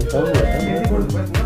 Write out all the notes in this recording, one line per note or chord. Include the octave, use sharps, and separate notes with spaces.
A#4
B4
C#5
D#5
F5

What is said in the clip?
estamos molestando. Sí, sí, por supuesto.